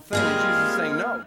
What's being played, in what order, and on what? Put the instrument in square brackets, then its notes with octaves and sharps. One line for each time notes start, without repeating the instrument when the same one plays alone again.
[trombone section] G3 G#3 F4 [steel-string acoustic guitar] A#3 C4 G#4 [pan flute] F6